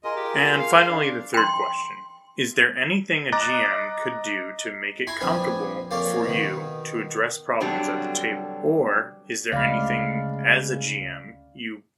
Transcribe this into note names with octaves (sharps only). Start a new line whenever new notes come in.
F4 G#4 A#4 D#5
G4
F5
D4
G5 C6
D#5 A#5 D6 F#6 A6
E4 G#5 A#5 C6
A#1 C4 D4 B4 G#5
F2 A#2 A#3 C#4 D5 F5
B2 D#3
B2 D3 F#3 G3 C4 D4
D2 C#3 G#3 D5 F5 B5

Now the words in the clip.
And finally, the third question is there anything a GM could do to make it comfortable for you to address problems at the table? Or is there anything as a GM you